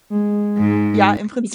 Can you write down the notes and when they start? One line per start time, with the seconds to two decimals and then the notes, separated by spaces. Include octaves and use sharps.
0.10 G#3
0.58 G#2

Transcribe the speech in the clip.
ja, im Prinzip.